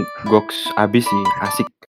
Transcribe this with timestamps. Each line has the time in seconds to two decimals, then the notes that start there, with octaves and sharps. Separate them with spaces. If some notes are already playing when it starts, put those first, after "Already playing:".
Already playing: D5
0.26 E4
0.66 E4
1.06 D5 B5
1.25 B5
1.45 D5 A5